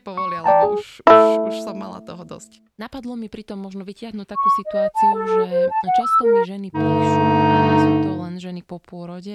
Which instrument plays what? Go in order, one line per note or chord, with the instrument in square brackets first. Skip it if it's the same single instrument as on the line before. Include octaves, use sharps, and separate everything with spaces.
[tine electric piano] C#6
D5 G5 A5 A#5
G#4
[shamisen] A3 E4
[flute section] C#6
D#5
A5
A4
C5
A5
F#5
E6
A#4
[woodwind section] G2 D3 A3 D#4